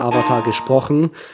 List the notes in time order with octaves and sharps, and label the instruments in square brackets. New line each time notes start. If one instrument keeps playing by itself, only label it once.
[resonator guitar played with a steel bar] A#2 G3 D#4 A#4 A5